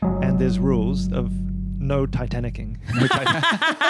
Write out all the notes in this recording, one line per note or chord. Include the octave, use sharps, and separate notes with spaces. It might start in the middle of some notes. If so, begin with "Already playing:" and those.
G1 F#3 G#3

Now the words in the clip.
and there's rules of no Titanicking.